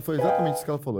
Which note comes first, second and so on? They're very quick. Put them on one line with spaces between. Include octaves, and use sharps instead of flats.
B4 G#5 D#5 F5 G5